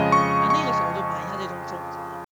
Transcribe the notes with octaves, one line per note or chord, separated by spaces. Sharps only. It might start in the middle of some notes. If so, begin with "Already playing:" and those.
Already playing: F2 C#3 G#3 C#4 G#4 D#5
C#6
C#6